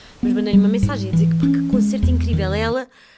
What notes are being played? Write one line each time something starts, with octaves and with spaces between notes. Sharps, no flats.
B3
G3
G#2
E3
C#4
G#3
E2
D#3